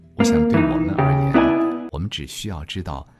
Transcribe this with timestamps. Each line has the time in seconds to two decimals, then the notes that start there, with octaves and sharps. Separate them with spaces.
0.20 A#3
0.54 E3 D#4
0.98 C#3 G4
1.34 B3 E4 D5 D#5 G#5